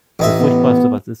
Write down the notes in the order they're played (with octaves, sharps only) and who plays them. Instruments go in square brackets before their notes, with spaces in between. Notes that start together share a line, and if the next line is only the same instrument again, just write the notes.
[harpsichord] A1 D#4 E5
[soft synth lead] B3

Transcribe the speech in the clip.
Das Furchtbarste, was ist.